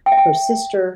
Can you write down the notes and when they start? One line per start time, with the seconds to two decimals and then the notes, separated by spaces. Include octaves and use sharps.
0.06 G5
0.12 E5
0.17 G5